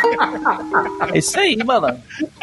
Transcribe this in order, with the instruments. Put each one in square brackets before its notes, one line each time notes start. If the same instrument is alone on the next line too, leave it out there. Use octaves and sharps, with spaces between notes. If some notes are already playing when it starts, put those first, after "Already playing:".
[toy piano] D#4 [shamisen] A#4
[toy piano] D#4
D#4
D4
D#4
G4
F4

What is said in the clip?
É isso aí, mano.